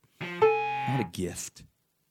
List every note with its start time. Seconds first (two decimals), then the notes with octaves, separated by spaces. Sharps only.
0.22 F3
0.42 C3 A4 G#5